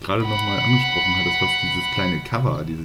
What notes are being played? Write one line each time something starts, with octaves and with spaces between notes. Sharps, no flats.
F#5 B5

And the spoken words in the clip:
gerade nochmal angesprochen hattest, was dieses kleine Cover, diese,